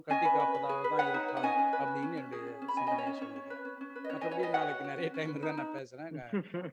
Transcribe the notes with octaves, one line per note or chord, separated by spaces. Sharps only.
C#4 D#5 G#5
B4
B4
B4
G#4
B4
B4 C#5 F#5
D#4
B4
F#5
C#4 D#5 G#5
C#4
B4
C#4
C#4
C#4
G#4
C#4
C#4
B5
C#4 D#5 G#5
C#4 D#5 G#5
C#5 F#5
C#4
C#4 C#5
C#4
B4
C#4
C#4
B4
D#5
C#4 C#5
B4 D#5 G#5
C#5 F#5
B4 D#5 G#5
F#4 C#5 F#5
F#4
F#4
C#4
C#4
B4
D#4
D#4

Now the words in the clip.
கட்டி காப்பதாகவும் தான் இருக்கும் அப்படின்னு என்னுடைய சிந்தனையை சொல்லிக்கிறேன். மற்றபடி நாளைக்கு நிறைய டைம் இருந்தா நான் பேசுறேன்.